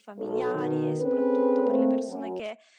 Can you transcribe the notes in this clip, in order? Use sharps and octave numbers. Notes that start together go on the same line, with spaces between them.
B1 A4
B2 D#3
C4 C#4 G#4 A4 B4
A3 A#3 C4
F#2